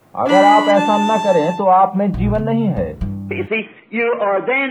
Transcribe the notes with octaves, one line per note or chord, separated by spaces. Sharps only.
D4 B5
A5
A#1
C#3 B3
D2
G2 E3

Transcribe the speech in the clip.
अगर आप ऐसा न करें तो आप में जीवन नहीं है।